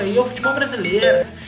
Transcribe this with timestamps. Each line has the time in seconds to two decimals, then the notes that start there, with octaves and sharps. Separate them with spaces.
0.44 F6
0.85 C#7
1.02 C5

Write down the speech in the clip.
aí é o futebol brasileiro.